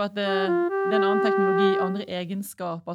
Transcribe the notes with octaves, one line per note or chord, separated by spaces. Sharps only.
G4
F4
G4
G4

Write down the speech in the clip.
at det, det er en annen teknologi, andre egenskaper.